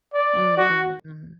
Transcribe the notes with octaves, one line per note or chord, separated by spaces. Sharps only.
D5
F#4